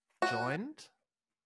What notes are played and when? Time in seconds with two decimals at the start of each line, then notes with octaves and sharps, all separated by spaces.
0.22 F#4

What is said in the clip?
Joint